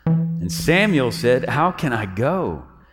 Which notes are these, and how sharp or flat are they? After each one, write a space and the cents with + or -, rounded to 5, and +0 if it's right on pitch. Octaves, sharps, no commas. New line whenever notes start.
E3 +10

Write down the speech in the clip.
And Samuel said, How can I go?